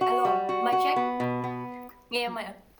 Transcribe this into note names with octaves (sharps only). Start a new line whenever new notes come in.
F#4
G3
F#4
F#4
B3
B2
B3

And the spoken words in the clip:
Alo, my check. Nghe không ạ?